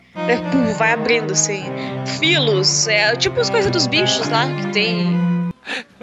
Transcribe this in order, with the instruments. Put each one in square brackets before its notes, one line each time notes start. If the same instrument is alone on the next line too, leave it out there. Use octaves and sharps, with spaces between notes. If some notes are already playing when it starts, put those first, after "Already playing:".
[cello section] F3 [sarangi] D#4
[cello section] F3 [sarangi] D4
[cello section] D#3
[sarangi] B3
G#3
[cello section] C3 [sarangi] G3
[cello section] C3
D3
[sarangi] F3
F3
[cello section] C3
[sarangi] G3
[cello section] B2
[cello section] C3 [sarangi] G#3
[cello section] D3 [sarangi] F4
[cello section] G3
F3
[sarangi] B4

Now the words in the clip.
É, pum, vai abrindo assim. Filos, é tipo as coisas dos bichos lá, que tem